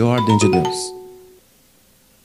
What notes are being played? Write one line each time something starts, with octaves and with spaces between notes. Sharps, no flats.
B5
A#5
F#4
F#5
A5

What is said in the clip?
ordem de Deus.